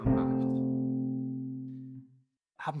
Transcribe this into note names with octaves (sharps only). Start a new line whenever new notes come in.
C3 A3 C4